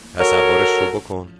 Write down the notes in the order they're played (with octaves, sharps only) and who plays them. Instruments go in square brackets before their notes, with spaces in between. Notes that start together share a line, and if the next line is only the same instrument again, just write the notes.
[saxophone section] F#4 A4 A#4 C#5